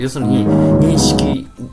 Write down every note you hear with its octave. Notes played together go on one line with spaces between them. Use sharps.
G#2
D#3 G3 A#3 C#4
C#2
C#3 F#3 B3 D#4